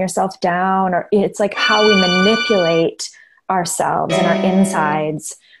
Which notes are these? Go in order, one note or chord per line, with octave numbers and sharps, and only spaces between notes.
D6 F#6
F#3 G3 E4 C#5 D#5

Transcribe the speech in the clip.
yourself down or it's like how we manipulate ourselves and our insides